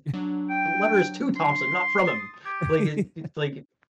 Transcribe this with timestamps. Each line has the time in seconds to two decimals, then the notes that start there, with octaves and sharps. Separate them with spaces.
0.13 F#3 D4
0.50 G5
1.37 C6
2.07 D#6 A6
2.46 G4 G#6